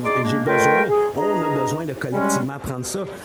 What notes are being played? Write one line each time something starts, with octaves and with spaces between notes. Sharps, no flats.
D#4 G#4 D5 C6 D6
G#3 A#3 D4
F2 A3 F4 A#4 B4 G5
G#4
E2 D4 G#4 D#5 A#5
G3 G#3 C#4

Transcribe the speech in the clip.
mhm. besoin, on a besoin de collectivement apprendre ça.